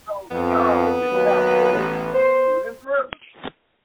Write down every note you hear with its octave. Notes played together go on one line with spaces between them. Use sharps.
F2 B3
D#2 F#3 B4
A1
C5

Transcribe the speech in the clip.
told John was in captivity. He was in prison.